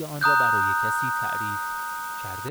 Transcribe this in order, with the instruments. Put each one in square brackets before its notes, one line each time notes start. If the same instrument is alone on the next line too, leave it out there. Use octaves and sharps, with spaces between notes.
[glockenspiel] A#5 D#6 F#6 G6